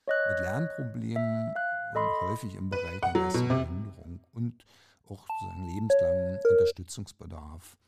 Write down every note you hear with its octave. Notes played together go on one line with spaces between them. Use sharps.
C#5 D#5 F#6
E5
F5 F#6
A4 D#5 B5 C6
B4
F#5
F#3
B2
C3
A5
C#5
A#4